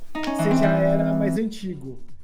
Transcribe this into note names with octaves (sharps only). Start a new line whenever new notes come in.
D#4
C#4
E3
C4
E3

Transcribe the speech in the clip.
Você já era mais antigo.